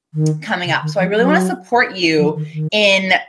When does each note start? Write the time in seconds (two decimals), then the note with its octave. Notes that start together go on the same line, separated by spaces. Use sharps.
0.14 D#3
0.65 C#3
0.82 D#3
0.99 F3
1.16 F#3
2.18 F3
2.35 D#3
2.52 D#3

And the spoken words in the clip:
coming up. So I really want to support you in